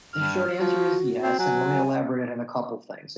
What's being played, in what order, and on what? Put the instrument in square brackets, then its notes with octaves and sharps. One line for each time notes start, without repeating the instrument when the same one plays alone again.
[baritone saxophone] G2 [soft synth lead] F6
[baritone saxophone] F3 [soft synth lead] F#4
[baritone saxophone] C4
[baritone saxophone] F#3 [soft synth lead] G#5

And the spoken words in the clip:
the short answer is yes, and let me elaborate on a couple things.